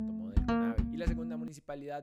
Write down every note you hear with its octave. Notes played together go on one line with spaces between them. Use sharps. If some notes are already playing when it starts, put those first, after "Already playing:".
Already playing: A3
B3
A#3
A#3
A#3